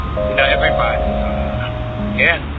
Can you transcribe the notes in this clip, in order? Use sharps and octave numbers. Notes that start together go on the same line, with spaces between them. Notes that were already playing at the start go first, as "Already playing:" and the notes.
Already playing: C#3 C6 D#6
G#3 C5 D#5
C#5 F5
C#3 D#5 F#5
G#3
A#2
G#3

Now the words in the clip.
You know, everybody. Uh, yeah,